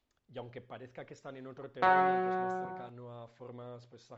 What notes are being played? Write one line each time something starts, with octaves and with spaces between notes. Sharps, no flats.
F#3